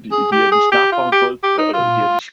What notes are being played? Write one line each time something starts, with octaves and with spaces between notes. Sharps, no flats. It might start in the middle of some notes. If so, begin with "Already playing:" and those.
G#4
G4
G#4
G4
F4
G4
G4
D#4
F4